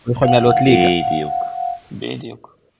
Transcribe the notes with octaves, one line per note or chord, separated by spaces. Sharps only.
F5 F#5